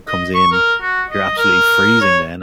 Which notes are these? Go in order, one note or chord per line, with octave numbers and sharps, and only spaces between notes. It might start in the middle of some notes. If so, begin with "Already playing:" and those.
D#5
C#6
A#4
F#4
D#5
A#4
C#5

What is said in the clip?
comes in, you're absolutely freezing then.